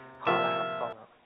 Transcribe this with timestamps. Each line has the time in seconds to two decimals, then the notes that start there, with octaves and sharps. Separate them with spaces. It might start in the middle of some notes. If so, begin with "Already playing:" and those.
Already playing: C3
0.27 C3 F3 A#3 F4 E5